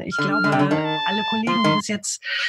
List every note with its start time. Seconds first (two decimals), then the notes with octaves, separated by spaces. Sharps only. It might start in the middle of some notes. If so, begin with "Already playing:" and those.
0.12 F6
0.18 D3
0.31 F6
0.44 D3
0.52 C3
0.59 D3
0.71 D#3 A5
0.78 A#5
0.85 A5
1.47 F3 C6
1.64 D#3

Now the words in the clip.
Ich glaube, alle Kollegen, die bis jetzt